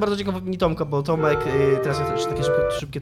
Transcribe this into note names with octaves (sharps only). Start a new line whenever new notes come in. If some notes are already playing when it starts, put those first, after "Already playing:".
F#4 A4 A#4
G4 D#5
F4 A4
B4 D5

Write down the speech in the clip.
bardzo ciekaw opinii Tomka, bo Tomek, yy, teraz ja jeszcze takie szybkie, szybkie